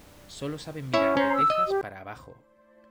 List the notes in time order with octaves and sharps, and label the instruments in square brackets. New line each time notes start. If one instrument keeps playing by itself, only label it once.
[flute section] C#4 [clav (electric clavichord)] E4 C#5 E5
[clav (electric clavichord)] C#4 [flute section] C5 A#5
[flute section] E6
[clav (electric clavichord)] D#5
[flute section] G4